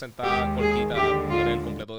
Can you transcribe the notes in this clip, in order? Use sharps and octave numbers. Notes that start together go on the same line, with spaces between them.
D#2 D#3 G#3 G4
G#4
D#2 D3 G#3 G4
F4